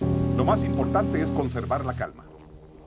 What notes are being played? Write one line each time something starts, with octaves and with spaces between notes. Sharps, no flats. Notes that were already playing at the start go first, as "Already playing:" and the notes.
E2 B2 G3 C#4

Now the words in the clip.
Lo más importante es conservar la calma.